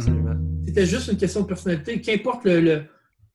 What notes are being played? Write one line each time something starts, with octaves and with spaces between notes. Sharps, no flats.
E2 D#3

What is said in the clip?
absolument. C'était juste une question de personnalité. Qu'importe le. le-